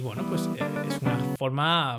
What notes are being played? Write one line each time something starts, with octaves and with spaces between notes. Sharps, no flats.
E3 G3 B3
D3 G3 A#3 D4
D4
C#4
C#3 F#3 B3 D4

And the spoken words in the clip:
bueno, pues eh, es una forma